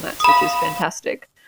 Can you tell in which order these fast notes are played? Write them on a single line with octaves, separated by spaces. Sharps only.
D#6 B5 F5